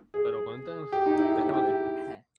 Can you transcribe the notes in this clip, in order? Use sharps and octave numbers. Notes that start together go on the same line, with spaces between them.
G#4
G4
D#4
E4
G4
E4
G4